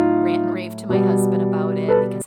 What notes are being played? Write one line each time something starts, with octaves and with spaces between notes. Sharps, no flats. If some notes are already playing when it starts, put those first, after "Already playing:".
Already playing: A2 F#3 D#4 F4
B2 G3
A4 B4